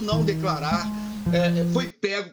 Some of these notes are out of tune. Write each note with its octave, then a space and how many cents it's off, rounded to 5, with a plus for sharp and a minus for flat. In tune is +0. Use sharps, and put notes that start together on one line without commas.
D#3 +40
G#3 +20
F3 -30